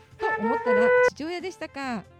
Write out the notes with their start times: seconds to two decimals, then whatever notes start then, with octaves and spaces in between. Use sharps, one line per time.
0.20 A4
0.42 A#4
0.64 B4